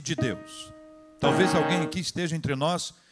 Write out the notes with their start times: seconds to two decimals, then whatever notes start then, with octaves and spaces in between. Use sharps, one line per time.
0.18 D#4
1.24 E2 A2 D#3 A#3 C#4 D#4 G5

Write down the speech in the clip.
de Deus. Talvez alguém aqui esteja entre nós